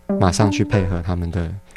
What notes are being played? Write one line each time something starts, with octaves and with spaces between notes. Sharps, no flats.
G3
D4
B4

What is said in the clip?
马上去配合他们的